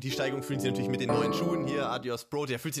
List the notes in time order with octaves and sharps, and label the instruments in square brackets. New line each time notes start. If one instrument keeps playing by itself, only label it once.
[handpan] D4 F#4 A4
[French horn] G2
[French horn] E2 [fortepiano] D3 [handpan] G3 C#4 D#4 [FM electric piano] C5 D5 C#6